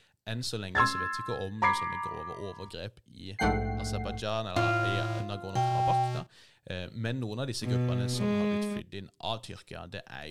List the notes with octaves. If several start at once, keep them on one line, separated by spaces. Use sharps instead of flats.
C6 E6 G#6 A6
A#5 B5 D6 G#6 C7
A#1 G#2 A3 F#5 G5 C7
A2 F4
B2 G5
B2
G#3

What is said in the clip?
enn så lenge så vet vi ikke om noen sånne grove overgrep i Aserbajdsjan eller i Nagorno-Karabakh. Eh, Men noen av disse gruppene som har blitt flydd inn av Tyrkia, det er